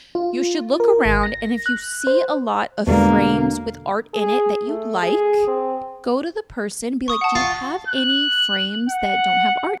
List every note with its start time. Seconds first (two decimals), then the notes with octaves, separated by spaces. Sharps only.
0.15 F4
0.80 A#4
1.05 G#1
1.23 A#6
1.66 F#6
2.07 C5
2.87 E2 B2 D3 G3 G#3 A#3
4.14 G#4
4.67 A3
5.02 G#4
5.48 C4
7.08 C#6 D#6
7.21 F#5 A5
7.35 F4 F5 C#6
7.88 F#6
8.89 F#5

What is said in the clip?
you should look around. And if you see a lot of frames with art in it that you like, go to the person, be like, Do you have any frames that don't have art